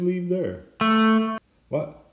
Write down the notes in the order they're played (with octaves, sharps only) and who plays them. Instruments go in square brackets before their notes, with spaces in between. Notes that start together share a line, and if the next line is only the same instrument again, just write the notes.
[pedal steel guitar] A3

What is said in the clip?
leave there?" What?